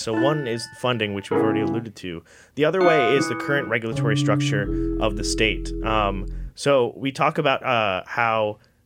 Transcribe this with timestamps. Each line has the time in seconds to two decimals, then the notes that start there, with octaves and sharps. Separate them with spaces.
0.13 E4 A5 F#6
1.31 C#3 E3 B3 G#4 A#4
2.81 F4 D#6 F#6 C#7
3.16 E3
3.92 C#3 D4
4.64 F1 E4 G#4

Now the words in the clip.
So one is funding, which we've already alluded to. The other way is the current regulatory structure of the state. Um, so we talk about uh, how